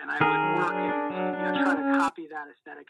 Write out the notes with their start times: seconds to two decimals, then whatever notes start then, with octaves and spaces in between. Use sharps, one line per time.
0.20 D#3 G#4 A#4
0.43 F#3
0.65 D4
0.89 D4
1.10 F#3
1.33 D4
1.56 C#4
1.78 C#4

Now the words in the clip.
And I would work and, you know, try to copy that aesthetic.